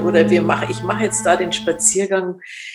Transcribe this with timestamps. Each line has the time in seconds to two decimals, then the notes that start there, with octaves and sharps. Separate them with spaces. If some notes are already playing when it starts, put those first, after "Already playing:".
Already playing: A#2 G#3
0.48 A3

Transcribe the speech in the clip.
Oder wir mach, ich mache jetzt da den Spaziergang